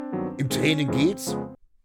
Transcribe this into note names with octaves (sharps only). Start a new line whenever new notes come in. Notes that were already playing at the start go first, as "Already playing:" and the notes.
Already playing: C4 D4
G2 D#3 F#3 B3
C3 D#3 G#3 C4
C#4
F2 C#3 E3 G#3 C4
F2 C#3 F3 G#3 B3